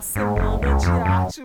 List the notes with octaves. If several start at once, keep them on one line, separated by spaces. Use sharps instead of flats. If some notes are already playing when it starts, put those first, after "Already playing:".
G#2
F#1
C#2
F2
F#2